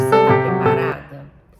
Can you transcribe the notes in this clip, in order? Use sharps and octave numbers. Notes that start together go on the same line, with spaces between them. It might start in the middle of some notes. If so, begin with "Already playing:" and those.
Already playing: C3
G3 A4
C3 G4
F#3
C3 A4